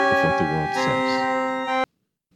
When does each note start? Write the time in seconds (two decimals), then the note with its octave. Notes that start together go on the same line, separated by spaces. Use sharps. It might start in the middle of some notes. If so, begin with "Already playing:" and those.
Already playing: C#4 G4 G#5
0.30 G4
0.75 C4 A#5
1.21 C4
1.67 C4 G5